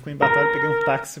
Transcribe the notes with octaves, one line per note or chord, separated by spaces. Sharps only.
A#4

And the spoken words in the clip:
Coimbatore peguei um táxi